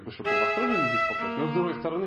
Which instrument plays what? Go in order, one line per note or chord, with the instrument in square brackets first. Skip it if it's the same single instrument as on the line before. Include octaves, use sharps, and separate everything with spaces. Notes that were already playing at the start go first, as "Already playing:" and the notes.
[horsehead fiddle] G#4 E5
E5
A#3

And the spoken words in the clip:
бы, чтобы у вас тоже не беспокоилось, но с другой стороны,